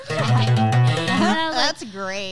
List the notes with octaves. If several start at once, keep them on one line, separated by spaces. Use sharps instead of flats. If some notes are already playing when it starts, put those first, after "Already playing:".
D#3
C#3
B2
A2
B2
A2
B2
D#3
E3
F#3
G#3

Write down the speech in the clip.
like- That's great.